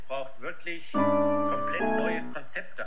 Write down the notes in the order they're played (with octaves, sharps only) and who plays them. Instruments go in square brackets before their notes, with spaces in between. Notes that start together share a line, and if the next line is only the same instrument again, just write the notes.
[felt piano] G#2 C#4 B5 [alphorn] D4 [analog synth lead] D5
[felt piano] B1 [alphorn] A3 [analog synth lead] G#5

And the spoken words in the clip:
braucht wirklich komplett neue Konzepte.